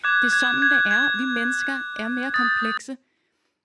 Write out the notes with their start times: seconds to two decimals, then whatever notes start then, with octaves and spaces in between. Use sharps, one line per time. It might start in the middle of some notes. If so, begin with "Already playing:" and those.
0.04 D6 F#6 G#6
0.33 G#6
0.62 G#6
0.91 G#6
2.34 D#6 G6 A6